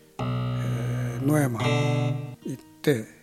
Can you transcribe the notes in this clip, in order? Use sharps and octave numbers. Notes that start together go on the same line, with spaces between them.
B1
B2 D3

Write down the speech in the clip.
えー、野山に行って、